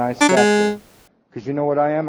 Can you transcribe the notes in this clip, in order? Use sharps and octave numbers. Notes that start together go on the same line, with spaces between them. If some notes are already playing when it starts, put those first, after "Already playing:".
D4
F#3
G#3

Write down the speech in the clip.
I sat there. Because you know what I am?